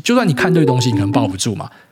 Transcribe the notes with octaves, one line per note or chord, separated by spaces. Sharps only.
B3
F#4
A#4
A5
D4
C#4